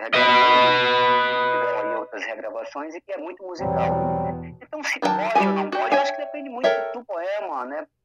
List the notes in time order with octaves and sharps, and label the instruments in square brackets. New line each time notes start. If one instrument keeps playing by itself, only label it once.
[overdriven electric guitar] B4 D#5
[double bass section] E2 B2 [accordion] F#3 G3 C4
[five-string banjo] D#3 F#3 F#4 G5 A5
G3 F#4 G#4 A4 G#5
F#4 G4
C#5 E5 G5 G#5
A4 A#4 C#5 E5 G5